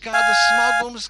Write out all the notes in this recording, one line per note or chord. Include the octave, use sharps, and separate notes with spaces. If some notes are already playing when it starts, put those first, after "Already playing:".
F5 G#5